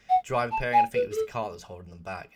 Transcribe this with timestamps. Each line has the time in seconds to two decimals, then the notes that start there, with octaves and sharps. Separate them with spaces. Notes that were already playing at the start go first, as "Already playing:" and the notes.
0.09 F#5
0.51 A5
0.73 G#5
0.94 B4
1.12 G#4
1.15 A4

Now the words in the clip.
driver pairing, and I think it was the car that was holding them back.